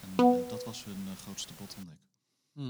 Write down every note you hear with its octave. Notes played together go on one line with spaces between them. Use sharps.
B3